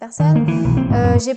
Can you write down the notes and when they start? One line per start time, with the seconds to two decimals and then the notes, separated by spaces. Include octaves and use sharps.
0.20 D#3
0.36 A#3
0.48 E3
0.65 B1
0.77 C4
0.90 G#2
1.04 F2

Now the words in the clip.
personne. Euh, j'ai